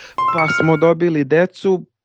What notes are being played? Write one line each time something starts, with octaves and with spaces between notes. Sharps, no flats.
C6
E6
C#7
F6